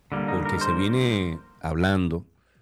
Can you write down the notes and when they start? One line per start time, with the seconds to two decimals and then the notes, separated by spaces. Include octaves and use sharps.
0.12 D3 G3 A#3
0.28 D#4
0.45 A#4
0.61 C5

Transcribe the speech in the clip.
porque se viene hablando